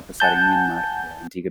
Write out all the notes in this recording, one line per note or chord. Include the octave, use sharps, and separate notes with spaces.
F#5 G#5 A5 G6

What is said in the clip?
a passar em Myanmar, antiga